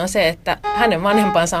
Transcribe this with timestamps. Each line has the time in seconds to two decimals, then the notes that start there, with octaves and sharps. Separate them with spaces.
0.64 G#4
1.11 G#4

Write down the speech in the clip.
on se, että hänen vanhempansa